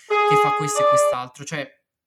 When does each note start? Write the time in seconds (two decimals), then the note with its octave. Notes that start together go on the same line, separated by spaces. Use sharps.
0.11 G#4
0.76 D5